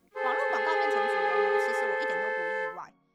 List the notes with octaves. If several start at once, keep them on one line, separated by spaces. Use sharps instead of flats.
G#4 A4 C5